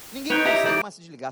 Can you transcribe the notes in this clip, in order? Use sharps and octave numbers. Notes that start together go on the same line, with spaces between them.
D#4 B4 C#5 G5 G6
E4 G4 A#5
E3 D5